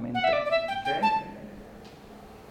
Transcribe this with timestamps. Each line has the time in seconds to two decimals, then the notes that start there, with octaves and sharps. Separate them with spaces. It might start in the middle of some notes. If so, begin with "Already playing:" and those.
0.14 F#5
0.24 E5
0.33 D5
0.45 D5
0.51 E5
0.68 G5
0.85 G5
1.02 A5